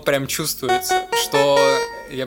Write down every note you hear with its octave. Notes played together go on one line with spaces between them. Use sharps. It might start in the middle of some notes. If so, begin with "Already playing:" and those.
F#4 F#5
F#4 F#5
A#4 A#5
A4 A5
A#4 A#5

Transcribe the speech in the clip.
прям чувствуется что я